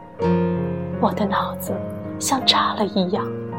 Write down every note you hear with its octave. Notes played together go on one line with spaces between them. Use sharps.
F3 A#4